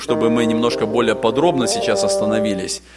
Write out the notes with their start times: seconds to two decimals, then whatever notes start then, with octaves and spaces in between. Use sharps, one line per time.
0.09 D#3
0.71 C3
0.81 D#3
0.91 C3
1.32 C3
1.48 F3
1.63 G3
1.73 A#3
1.83 G3
1.94 G3